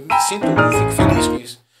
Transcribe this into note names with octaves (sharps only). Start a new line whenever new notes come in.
G5 G#5 A#5 B5 E6 D#7
D#3 E3 C4 D4
A#2 D#4 G#4 D5 D#6 F6
A1 G#4 D#7
G1 C2 F2 C#4 D#4 E4
A#3 D#4 F4